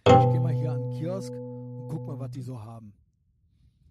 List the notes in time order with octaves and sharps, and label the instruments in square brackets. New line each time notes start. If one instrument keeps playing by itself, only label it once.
[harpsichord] G2 C4 [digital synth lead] B2